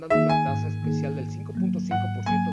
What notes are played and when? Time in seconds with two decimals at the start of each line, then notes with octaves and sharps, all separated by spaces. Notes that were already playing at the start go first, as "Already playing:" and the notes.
0.10 D#3 A#3 D#4 G#4 E5
0.29 G#5
0.47 G#2
0.83 D#3 A#3 D#4 G#4
1.19 G#2
1.55 F#3 A#3
1.91 G#2 F#5
2.26 F#3 A#3 G#5